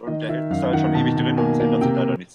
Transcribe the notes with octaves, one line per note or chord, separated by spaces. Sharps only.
D#3 D#5
D#3 E5
F#2 F5
D#3 F#5
B2 A5
B2
A#3 G#5
A#3
C3 G5